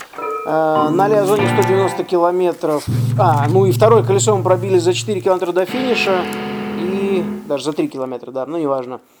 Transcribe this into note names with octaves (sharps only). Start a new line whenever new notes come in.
A4 A#4
B2 D3 C6
A#2 F3 G3 B3 A5
A#2 C#3 G3 B3
G#3 B3 F#4 A4